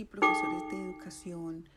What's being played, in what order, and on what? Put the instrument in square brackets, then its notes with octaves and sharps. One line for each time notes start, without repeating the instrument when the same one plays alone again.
[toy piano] D#4 G#4 A4 G5 D6